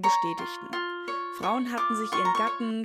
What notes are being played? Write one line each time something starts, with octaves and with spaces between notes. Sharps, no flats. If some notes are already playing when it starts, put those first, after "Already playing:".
C#5 A#5
F4
F4
C#5
C#5 C#6
F4 D6
F4 C#6
A#5
C#6
C#5